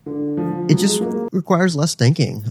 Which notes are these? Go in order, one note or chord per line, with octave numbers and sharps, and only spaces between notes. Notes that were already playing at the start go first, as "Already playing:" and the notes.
D3
F3
F#3
G#3
A#3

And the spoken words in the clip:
it just requires less thinking.